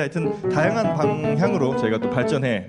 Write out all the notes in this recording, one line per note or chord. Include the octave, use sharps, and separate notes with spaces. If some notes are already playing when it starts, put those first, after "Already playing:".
A4
G3 G#3 G#4
B2 F#3 F#4
D#4
B2 E3 E4
B2 E3 E4
B2 G#3 G#4
B2 A3 A4
B2 A#3 A#4
A#3
B3 B4
A#3
G3 B3 B4
G3 A3 A4